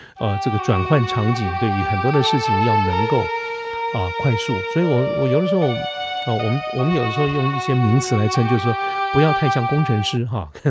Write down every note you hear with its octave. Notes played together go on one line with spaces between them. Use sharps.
G4
F#4
G4
A4
A#4
A#4
D5
F#5
D#5
F#4
F#4
G4